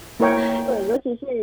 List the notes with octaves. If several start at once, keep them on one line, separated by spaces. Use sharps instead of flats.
A#3 E4 A#4 C#5 G5